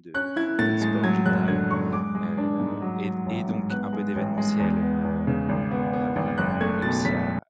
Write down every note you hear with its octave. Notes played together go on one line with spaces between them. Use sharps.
C#4 F#6
E4 G#6
A2 A6
G#3 A6
F#3 G#6
F#1 F#6
D3 G#6
F#1 C#6
G#3 D6
G#3
D4
G#2
F#3
F#3
A1
G#2
B3 F#6
G#3
A1
G#3
E2
B3
E2
C#3
G#1
B3
B3
G#1
F#1 F#6
A3 G#6
B2 A6
F#1 B6